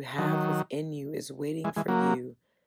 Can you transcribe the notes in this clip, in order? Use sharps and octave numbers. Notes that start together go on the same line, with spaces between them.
D#3 F#3
E3 G#3
E3 G#3
F#3 A#3